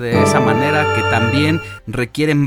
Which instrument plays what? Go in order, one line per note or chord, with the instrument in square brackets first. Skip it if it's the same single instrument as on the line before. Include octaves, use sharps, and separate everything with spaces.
[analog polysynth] G2 D7 [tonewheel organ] D3 G3 G#3 [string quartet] E4 D6 [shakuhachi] A4
[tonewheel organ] D5 [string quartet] F6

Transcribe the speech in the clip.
de esa manera, que también requieren